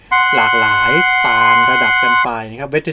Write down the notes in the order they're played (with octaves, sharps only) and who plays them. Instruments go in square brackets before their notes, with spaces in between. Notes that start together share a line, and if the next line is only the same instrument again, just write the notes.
[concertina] F#5 C6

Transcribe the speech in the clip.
หลากหลายต่างระดับกันไปนะครับ